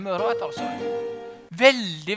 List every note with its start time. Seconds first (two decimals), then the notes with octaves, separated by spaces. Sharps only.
0.18 A#4
0.57 A#3 B3 C#4 D4
0.78 G4 A#4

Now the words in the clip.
mye altså. Veldig,